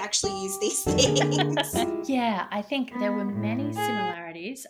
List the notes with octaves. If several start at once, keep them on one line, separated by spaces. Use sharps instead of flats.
G4
F2 D#3 G3 F#4 A4
D3 A#3 G#4
G#3 E4 F4 G4
B3
A2
G#4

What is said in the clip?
actually use these things? yeah, I think there were many similarities.